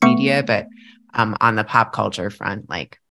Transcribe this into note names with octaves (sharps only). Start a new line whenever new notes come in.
A3 B3 C#6 C#7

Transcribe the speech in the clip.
media, but um, on the pop culture front, like